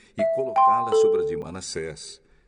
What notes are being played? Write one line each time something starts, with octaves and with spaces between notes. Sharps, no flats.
E5
G5 C6
A4